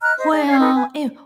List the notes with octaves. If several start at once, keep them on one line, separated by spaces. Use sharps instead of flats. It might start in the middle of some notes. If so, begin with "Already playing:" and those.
D#5 A#5 F6 F#6
C5 D#5
G#4 D5
C#5 D5 F5
D#4 F4 A4 B4
B4 G#5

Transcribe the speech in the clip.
会啊，哎，